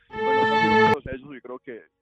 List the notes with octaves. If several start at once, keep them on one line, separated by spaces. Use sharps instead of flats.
A2 A3 A4